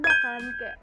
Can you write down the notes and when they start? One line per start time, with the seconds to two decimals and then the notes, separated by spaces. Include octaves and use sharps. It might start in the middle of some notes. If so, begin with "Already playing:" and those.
0.04 G#6
0.07 D#7
0.10 G6